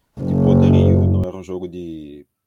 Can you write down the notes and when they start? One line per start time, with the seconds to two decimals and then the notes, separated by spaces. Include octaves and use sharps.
0.17 F#1